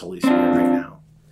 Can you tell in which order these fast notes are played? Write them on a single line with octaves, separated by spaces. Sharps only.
C4 D4 F4